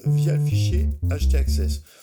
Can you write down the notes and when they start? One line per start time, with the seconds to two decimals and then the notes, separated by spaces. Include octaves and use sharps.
0.06 D3
0.51 G#2
0.72 D2
1.02 F2
1.20 C2
1.47 D2